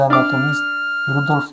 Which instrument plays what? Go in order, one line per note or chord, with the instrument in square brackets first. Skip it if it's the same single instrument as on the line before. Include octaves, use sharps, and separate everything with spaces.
[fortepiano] D4 D6 [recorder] F6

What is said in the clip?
anatomist Rudolf